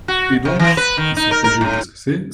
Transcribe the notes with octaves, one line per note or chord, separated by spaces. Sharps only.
F#4
C3
E3
B4
D#3
D#4
A#4
A#4
A2